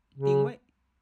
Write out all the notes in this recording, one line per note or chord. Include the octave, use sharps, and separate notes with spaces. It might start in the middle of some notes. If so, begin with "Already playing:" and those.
C#3